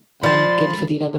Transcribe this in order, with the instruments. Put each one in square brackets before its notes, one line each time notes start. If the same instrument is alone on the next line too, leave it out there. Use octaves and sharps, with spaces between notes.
[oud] F3 [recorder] D5 [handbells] B5 A6 [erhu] C6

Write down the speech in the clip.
ähm, Geld verdienen.